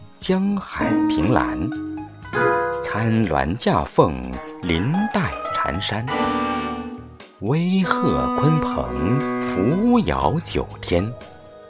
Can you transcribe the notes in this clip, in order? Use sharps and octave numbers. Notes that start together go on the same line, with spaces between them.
D#4
F4 G#4 B4
D#3
A#3
C#3
G#5
D3
D#5
E5
A#3 B3 D4 F#4 A4 D5 G5 B5
B3
B2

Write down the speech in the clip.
江海凭栏；参鸾驾凤，林带缠山。威鹤鲲鹏，扶摇九天；